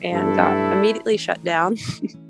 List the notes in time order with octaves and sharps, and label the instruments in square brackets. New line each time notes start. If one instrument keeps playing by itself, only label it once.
[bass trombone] G2 [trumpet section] A3 E4 A4